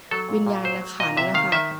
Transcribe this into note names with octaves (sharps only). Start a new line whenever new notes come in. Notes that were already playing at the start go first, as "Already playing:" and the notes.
F#3 A4
A#2
A#2
F#3 C5
F#3
A#2 D#5
C3 E5
D#3 F5
D#3 E5